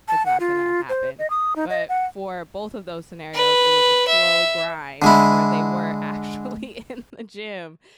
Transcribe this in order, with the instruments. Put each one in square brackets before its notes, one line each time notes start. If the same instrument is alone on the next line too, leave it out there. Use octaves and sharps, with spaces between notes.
[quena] A5
F#5
F4
C5
D#5
D#6
D#4
D#5
F#5
[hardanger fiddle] B4
E5
[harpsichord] D3 G#3 E4